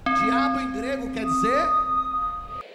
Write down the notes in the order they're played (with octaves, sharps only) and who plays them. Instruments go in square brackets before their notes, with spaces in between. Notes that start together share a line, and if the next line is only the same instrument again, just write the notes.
[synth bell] C4
[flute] D#6